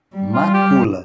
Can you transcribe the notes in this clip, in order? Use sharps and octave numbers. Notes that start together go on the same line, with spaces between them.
G3
F4
G3
G4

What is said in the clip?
macula.